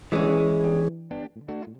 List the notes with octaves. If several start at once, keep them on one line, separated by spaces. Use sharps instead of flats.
E3 G#3 C#4